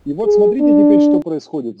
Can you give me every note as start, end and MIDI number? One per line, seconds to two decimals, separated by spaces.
0.24 0.50 68
0.60 1.17 62